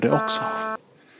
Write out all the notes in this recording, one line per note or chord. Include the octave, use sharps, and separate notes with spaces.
A3